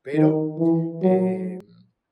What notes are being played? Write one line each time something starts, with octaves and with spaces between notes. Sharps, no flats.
D#3
E3
F#3